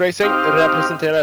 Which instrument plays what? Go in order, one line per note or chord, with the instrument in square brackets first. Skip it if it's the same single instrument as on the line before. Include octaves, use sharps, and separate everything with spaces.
[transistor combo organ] C4 D#4 G4 F5